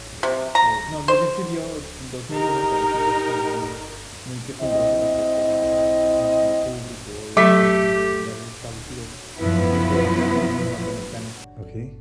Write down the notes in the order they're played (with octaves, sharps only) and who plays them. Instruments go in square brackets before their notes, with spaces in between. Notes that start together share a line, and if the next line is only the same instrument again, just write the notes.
[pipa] C3
A#5
C5
[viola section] D#4 A#4 [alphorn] G4 [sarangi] A#5
[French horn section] C4 E4 D#5
[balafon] F#3 [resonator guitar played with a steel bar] A3 [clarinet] G4 [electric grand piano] D6 B6
[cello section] F#2 F3 B3 E4 B4